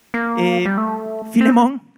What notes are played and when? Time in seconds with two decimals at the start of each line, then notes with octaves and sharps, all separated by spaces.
0.14 A#3
0.66 G3
0.78 A3
1.41 C4